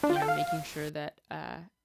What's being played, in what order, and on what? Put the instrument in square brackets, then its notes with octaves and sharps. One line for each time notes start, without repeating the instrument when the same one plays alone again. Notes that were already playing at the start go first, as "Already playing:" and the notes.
[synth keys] D4
F4
G5
A4
F5